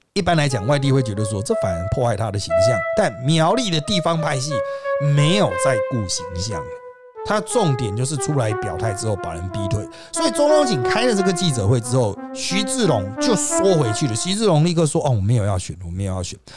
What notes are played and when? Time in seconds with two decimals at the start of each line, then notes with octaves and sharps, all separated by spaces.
0.51 G#4
0.84 C5
1.17 C#5
1.50 E5
2.50 E5
3.50 E5
3.83 D#5
4.17 D5
4.50 C#5
4.84 C#5
5.16 C5
5.50 C5
6.17 B4
6.51 B4
7.16 A4
7.50 G#4
8.17 G4
8.50 F#4
8.83 F4
9.17 F4
9.50 E4
10.16 E4
10.50 F#4
10.83 F#4
11.17 F4
11.50 C4
11.83 B3
12.17 C4
12.50 C4
12.84 C4
13.17 D4
13.50 E4
13.83 F4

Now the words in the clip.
一般来讲，外地会觉得说这反而破坏他的形象，但苗栗的地方派系没有在顾形象，他重点就是出来表态之后把人逼退。所以周龙锦开了这个记者会之后，徐志龙就缩回去了。徐志龙立刻说：“哦，我没有要选，我没有要选。”